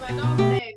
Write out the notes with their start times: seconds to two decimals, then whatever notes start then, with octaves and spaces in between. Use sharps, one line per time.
0.09 B2
0.23 B2
0.38 A3 G4